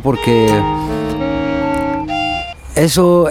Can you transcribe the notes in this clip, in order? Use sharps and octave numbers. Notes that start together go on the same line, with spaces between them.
G#4 A#4
G#2 D#3 A#5
A3 A#3 C#5
C#4
A5
F5 G5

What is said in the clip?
porque eso,